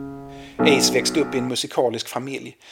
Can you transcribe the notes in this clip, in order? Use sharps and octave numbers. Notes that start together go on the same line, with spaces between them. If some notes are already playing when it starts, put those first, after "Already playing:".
Already playing: C#3
B1 B2 F#3